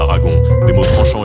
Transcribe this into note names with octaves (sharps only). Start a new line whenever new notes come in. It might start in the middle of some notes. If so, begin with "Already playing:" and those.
Already playing: B4
A#2
A#2
B2 C5
B2
B2